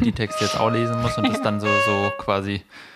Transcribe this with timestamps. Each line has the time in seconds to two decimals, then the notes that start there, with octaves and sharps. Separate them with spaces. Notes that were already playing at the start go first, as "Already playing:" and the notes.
0.28 D#5
1.64 C#5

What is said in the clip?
die Texte jetzt auch lesen muss und das dann so, so quasi